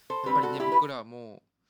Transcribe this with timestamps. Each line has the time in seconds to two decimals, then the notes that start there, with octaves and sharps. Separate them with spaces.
0.10 A4 C5
0.26 D3 G3 C4 G4 B4
0.43 F#4 A4
0.60 E4 G4
0.72 B4